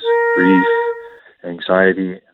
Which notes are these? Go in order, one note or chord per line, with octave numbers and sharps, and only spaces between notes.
A#4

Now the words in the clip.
grief, anxiety,